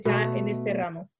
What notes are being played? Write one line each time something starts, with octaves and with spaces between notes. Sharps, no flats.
B2 A3